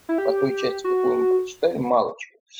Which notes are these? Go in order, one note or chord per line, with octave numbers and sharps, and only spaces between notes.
E4
G4
F#4